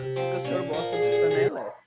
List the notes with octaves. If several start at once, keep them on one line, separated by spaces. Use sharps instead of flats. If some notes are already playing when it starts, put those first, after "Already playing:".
Already playing: C3
F3 C4
A#2 C#4
F3 A#4
G#4
A#2
G#4
C3 G#4